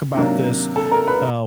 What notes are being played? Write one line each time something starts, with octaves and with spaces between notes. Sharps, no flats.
C3 D#3 F#3 A#3 D4
A4 A5
A#4 A#5
B4 B5